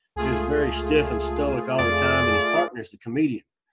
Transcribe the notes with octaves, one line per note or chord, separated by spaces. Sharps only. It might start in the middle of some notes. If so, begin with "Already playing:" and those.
C#2 A3 F4 G#4
F2 D5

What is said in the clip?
is very stiff and stoic all the time, and his partner is the comedian,